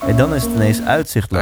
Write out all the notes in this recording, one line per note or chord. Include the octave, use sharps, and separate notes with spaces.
C2 C#4 E5 C#6
A#3